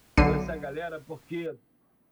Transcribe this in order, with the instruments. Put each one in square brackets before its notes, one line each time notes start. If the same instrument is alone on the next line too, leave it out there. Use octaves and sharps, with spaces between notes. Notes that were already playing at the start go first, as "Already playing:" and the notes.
[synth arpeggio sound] B1 D3 C7 D#7